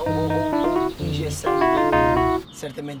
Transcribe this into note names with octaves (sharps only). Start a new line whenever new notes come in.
G2 E3 D#4
D#4
D4 E4
D#4 F4
E4 F#4
F2 D3
F4 G4
E4 F#4
D#4 F4
C#2 B2 D#4 F4
E4 F#4